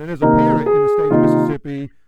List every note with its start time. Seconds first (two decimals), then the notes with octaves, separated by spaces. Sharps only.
0.22 C3 D#3 A#3 D#4 A#4
0.66 G#4
1.10 C3 D#3 A#3 D#4 F4